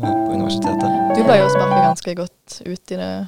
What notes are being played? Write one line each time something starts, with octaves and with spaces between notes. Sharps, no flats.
A2 G5
G3
A2 A5
G5
G3 G5
C#5
C#3 C#5
B4
G3 C#5
G5